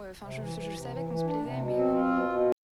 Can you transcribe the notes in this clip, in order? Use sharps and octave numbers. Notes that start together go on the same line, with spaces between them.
C3
E3
E3
C3
E3
E3
D4
C3
B2
C4
F4
B2
B2